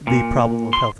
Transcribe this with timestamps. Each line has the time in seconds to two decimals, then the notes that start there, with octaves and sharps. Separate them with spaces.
0.07 A#2
0.73 C6